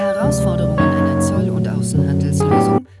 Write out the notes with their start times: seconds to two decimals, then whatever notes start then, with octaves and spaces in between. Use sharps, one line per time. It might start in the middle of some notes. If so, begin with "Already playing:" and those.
Already playing: D5
0.21 D2 C3 F3 G#3
0.78 F#2 C#3 F#3 A#3 D#4 C#5
1.36 A#2 F#3 A3
1.94 F#2 D3 F#3
2.40 G#4
2.50 A2 F#3 B3 D4 G4